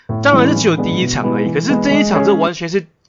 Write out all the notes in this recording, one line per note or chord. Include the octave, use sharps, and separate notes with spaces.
A2
E3 G#3 C#4 E4
E3
G#3 B3 D4 G#4
B2
G#3 B3 E4 B4
E3
G#3 B3
G#3
C#4 G#4 C#5